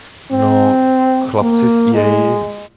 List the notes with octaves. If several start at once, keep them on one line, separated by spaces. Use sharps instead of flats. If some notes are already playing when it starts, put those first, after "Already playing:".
C4
A#3
G#3